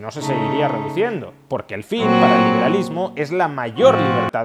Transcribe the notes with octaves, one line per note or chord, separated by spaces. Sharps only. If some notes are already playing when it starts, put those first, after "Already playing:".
C#3 A3 D#4
A#2 F#3 C4 F#4
A2 F3 C4 F#4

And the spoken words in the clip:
no se seguiría reduciendo, porque el fin para el liberalismo es la mayor libertad